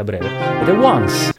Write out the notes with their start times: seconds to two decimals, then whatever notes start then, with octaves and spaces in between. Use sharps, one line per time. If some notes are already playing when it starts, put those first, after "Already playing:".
0.20 C3 G4
0.40 D#3 F4
0.60 C2 D#4
0.81 C2 D#4
1.01 C3 F4
1.08 D#4
1.15 F4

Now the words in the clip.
a breve ed è Once.